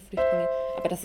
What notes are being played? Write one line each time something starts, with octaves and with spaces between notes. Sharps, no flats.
C5 E5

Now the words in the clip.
Flüchtlinge. Aber das